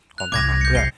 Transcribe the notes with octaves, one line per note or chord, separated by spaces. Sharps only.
F#6 F7
C2 D6 G#6 A#6
G6 C#7
C3 C7 G7